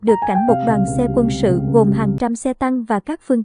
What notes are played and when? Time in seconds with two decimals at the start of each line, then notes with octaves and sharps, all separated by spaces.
0.08 A#5
0.22 G#5
0.35 G5
0.48 C3 F5
0.67 C#2
0.88 C#2
1.07 G3
1.27 C3
1.48 C#2
1.67 C#2
1.87 G3